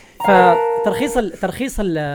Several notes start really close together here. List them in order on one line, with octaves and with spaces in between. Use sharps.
A#5 F5 B4 A5 A#4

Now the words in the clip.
فترخيص ترخيص ال-